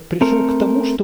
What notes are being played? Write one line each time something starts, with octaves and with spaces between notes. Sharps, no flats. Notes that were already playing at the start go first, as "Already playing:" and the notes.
A3 C4 A4 A#4